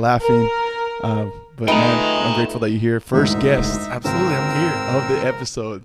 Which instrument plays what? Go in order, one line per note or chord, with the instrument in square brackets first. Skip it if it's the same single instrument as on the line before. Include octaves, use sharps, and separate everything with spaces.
[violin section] A#4
[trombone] G#3 [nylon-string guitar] A3 F4 B4 [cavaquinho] D#4 [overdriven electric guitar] G5 A#5
[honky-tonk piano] F#1 D2 G#2 [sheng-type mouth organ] D#4 E5
[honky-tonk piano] G#1 C#2 [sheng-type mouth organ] C4 A#4 E6
[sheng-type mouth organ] A#4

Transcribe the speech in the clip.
laughing. Uh, but man, I'm grateful that you're here. First guest Absolutely, I'm here. of the episode,